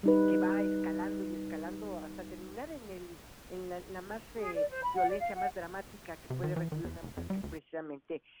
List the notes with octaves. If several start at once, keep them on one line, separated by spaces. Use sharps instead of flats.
G3 D#4 B4
G#4
D5
C5
B5
F#5
D5
F5
F#5
C3
D#3
E3
D#3
E2
F1
F2
G3
D2